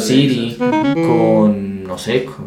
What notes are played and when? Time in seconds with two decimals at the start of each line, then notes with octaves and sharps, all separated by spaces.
0.60 B3
0.72 D#4
0.83 C#4
0.95 E3